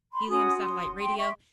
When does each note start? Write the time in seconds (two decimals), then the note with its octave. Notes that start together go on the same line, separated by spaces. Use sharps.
0.12 B5 C6
0.28 C#4 F#4 G#5 D#6
0.60 C6
0.98 G5 C6
1.17 E5 C#6